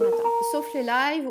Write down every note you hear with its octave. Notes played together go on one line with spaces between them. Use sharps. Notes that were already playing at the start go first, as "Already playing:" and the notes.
A#4
A5
A#5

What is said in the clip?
matin. Sauf les lives